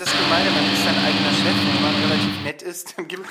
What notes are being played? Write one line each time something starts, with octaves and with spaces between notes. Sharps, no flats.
C#2 G2